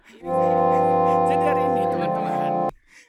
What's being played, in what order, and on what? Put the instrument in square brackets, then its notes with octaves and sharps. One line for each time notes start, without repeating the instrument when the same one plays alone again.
[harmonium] G2 F3 C4 F4
D3 F3 G#3 C4 F4